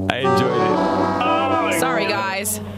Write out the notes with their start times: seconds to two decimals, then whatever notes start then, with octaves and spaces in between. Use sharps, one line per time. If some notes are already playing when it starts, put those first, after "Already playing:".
0.23 F#3 G4
0.41 D3
0.49 F#4
0.57 F#3
0.69 D4
0.74 G2 E4
0.91 F#3
1.00 E4
1.08 G2
1.25 G3 E4
1.41 G2
1.50 E4
1.58 G2
1.75 E3
1.92 G3
2.09 A2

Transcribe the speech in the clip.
I enjoyed it. Sorry, guys.